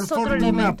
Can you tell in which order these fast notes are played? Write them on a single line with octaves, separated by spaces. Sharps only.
A3 E4 F#3